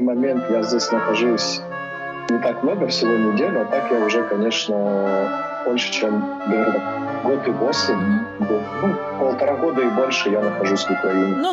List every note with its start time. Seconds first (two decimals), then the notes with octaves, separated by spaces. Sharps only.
0.14 F3
0.36 F3 E5
0.59 D4
0.80 F3 A4
0.88 A#4
0.96 C#5
1.03 C#3 D5
1.26 F3
1.48 C#3
1.70 C#3 C#5
1.93 F4
2.15 F4
2.37 C#3
2.60 F3
2.81 A3
3.04 A#2 C#5
3.27 A#3
3.49 A#3
3.71 A3 D5
3.94 E4
4.16 E4
4.38 E3
4.60 E3
4.84 C#4
5.05 D4 E5
5.28 D4
5.50 E3
5.73 G3
5.94 C#4
6.18 C#4
6.40 C#4 E5
6.50 F5
6.60 C#4 E5
6.84 A2
7.07 C#3 D5
7.28 A3
7.51 C#3
7.67 A#4
7.74 G2 C#5
7.96 G2
8.19 G2
8.41 C#3 D5
8.63 A4
8.86 G3
9.07 G2
9.30 G4
9.53 G4
9.75 F4 E5
9.97 F3
10.19 A#2
10.42 G3 D5
10.64 C#4 E5
10.86 C#4 F5
11.09 E3 E5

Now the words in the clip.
момент, я здесь нахожусь не так много, всего неделю, а так я уже, конечно, больше, чем, наверное, год и восемь, угу. год, ну, полтора года и больше я нахожусь в Украине. Ну,